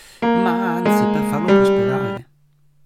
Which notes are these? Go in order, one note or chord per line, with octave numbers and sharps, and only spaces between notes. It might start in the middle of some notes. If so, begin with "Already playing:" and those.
A#3
G#3
G3